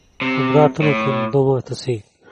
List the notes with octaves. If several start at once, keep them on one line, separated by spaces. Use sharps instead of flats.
C3
A2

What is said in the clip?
обратно към домовете си.